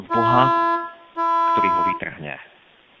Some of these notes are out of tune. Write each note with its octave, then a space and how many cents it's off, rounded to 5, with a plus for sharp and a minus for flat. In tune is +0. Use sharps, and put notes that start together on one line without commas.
E4 +40
E4 +25